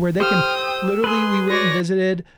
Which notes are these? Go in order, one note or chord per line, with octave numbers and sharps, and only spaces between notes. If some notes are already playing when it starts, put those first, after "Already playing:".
G4 A4 C5 F5 G5 D#6 F6
E6
G#4 A#4 B4 C6
F#4 C#5 D5 A#6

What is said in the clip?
where they can literally. We went and visited